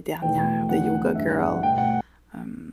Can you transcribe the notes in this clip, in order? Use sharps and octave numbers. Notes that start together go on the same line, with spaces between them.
E2 B2 A3 G5
E2 D3 A3 F#5
G2 D3 G3 E5
F#5
B2 A3 G5
F#5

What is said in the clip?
dernière de Yoga Girl.